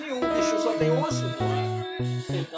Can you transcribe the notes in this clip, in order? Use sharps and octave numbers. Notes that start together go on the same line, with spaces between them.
E4
D#4
E4
D#3
B2
A2 F#4
B2
C#3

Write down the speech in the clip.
nenhum, o bicho só tem osso.